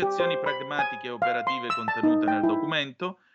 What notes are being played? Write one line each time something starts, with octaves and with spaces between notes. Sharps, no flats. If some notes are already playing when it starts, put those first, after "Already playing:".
G4
C5
B5
G#5
F5
C6
E6
A5
D#4
G5
E4